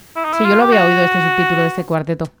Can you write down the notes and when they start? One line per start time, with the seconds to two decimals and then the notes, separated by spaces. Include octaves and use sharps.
0.16 E4
0.25 D#4
0.33 E4
0.44 F4
0.61 G4
0.72 F#4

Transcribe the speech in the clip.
Sí, yo lo había oído este subtítulo de este cuarteto.